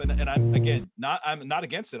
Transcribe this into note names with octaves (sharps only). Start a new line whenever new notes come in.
A#1
A#2
A#2